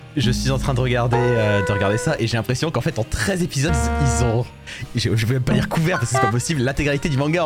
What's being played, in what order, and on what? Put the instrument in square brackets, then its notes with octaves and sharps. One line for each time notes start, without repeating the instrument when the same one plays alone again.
[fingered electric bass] A1 G#3
[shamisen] F4 G#4 A#4 [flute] B4
[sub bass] D2 [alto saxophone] A#3
[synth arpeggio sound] E3 G#3
C6 F6 F#6
[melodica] G4 [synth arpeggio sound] E5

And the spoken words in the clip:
je suis en train de regarder, euh, de regarder ça et j'ai l'impression qu'en fait en 13 épisodes ils, ont, je, je vais même pas dire couvert parce que c'est pas possible, l'intégralité du manga